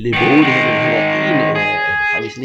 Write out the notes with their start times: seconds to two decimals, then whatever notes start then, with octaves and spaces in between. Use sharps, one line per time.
0.13 D#3 B3
0.42 D#3 G#3
1.55 G#4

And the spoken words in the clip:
lidt våge det her, men han er en af, faktisk han